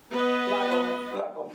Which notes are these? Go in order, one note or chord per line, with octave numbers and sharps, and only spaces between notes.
B3 B4 D#5